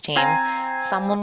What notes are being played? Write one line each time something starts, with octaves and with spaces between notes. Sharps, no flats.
C4 F5 G#5 A#5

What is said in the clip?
team. Someone